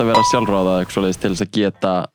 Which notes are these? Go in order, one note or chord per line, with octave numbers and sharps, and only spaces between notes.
B5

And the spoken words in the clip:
að vera sjálfráða til þess að geta